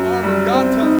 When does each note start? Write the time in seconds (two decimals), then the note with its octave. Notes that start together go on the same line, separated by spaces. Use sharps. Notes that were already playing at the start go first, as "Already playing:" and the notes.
Already playing: F#2
0.23 G3
0.53 C4
0.82 D#4